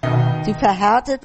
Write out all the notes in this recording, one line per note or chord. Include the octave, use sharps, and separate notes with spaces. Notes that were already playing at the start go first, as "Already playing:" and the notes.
B2 D#3 D#4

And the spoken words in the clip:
Sie verhärtet